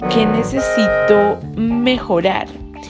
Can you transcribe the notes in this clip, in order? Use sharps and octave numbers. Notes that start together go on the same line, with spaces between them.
B2 D3 D#3 F3 F#3 B3
G#3 C4 A#4 D#5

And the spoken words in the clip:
qué necesito mejorar.